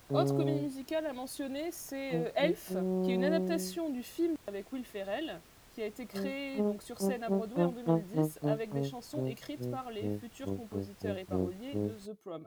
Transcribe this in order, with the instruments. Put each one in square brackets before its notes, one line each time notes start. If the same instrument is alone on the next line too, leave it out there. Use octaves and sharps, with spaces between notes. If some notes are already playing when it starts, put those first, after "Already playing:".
[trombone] C#3
E3
F3
F#3
G3
G#3
G3
G3
F3
E3
D#3
D3
C#3
C3
B2
G#2
G2
G2
G2
F#2
G#2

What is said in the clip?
Autre comédie musicale à mentionner, c'est Elf, qui est une adaptation du film avec Will Ferrell, qui a été créé donc sur scène à Broadway en 2010 avec des chansons écrites par les futurs compositeurs et paroliers de The Prom.